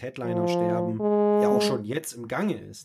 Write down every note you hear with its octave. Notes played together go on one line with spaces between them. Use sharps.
F3
G#3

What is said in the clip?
Headliner-Sterben ja auch mhm. schon jetzt im Gange ist.